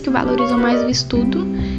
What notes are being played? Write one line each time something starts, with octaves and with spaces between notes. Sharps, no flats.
A#3
F#3 D4 G4
C#5 F5 C#6
B3 E4 F#4 A#4 B4
C4 G4 A#4 D5 D#5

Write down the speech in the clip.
que valorizam mais o estudo.